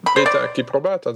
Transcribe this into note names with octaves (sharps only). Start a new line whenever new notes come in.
B5
C5
D5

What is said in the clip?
Péter, kipróbáltad?